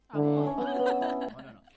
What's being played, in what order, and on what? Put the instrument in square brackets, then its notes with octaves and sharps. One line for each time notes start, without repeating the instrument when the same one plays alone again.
[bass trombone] D3 [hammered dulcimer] E4
[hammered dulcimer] D4
C#4
C#4
B3
B3
E4